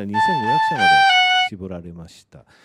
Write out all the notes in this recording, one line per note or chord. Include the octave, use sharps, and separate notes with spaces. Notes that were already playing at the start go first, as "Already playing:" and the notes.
A5
A5
G5
F#5